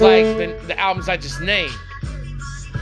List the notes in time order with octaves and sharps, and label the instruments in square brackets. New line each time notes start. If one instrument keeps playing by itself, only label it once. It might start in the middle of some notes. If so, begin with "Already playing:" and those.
Already playing: [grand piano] A3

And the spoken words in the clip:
like the, the albums I just named.